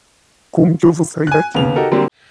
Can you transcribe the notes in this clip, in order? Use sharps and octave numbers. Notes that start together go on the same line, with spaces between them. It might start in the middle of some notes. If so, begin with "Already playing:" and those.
G#5 F#6
D#2 C#3 B3 F7
D#4 F#4 G4 A4 A#4
D3 F#3 G3 A#3 C4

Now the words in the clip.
como que eu vou sair daqui?